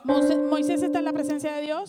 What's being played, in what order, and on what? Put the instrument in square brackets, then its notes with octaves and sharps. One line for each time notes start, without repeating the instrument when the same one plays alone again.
[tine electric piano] C#4 D4 C5